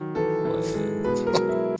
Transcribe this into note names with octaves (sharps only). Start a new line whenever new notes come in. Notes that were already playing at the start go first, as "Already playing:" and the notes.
Already playing: D#3 F#3
E3 A4
E3
G#3
B2 B4
A#4
F#3
E4